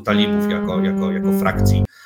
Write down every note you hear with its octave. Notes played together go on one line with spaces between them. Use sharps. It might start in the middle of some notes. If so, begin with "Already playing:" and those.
G#3
G3
G3
G1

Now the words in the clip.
talibów jako, jako, jako frakcji